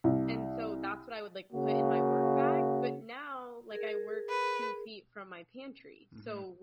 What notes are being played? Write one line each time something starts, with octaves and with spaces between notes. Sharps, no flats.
C2
C#3 A#3 F#4
G#4 A#4
B4